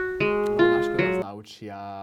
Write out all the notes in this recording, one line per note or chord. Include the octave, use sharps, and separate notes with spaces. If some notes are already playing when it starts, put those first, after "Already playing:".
Already playing: F#4
G#3
F4
F#3